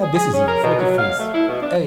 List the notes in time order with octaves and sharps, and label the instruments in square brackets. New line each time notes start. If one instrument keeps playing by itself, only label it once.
[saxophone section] G#4
G#4
C#4
A#4
B2
F#3
F5
A3
E4
B2
D4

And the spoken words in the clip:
a decisiva, foi a que fez é